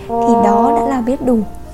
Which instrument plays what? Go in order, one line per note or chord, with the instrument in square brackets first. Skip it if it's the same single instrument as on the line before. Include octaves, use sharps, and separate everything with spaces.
[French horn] A#3